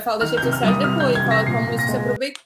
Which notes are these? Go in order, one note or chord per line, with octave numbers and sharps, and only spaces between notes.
D#3 F6
G6
C3
F6
G3
D#6
C3 F6
G6
D#3
G#6
C3
A#6
A#2 C7
A#2
A#6
G#3